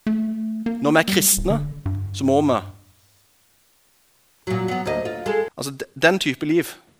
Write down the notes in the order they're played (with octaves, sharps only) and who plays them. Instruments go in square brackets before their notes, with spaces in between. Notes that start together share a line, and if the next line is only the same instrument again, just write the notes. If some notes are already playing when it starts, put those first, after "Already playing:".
[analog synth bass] A3
A#3
G3
D1
D3
G2
[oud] A#2 F#3
F#3 B3
D2 A#3 D#5
F4
G#3 A4